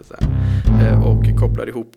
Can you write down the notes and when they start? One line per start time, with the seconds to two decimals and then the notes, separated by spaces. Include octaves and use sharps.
0.21 C2 G2
0.65 G#1 A2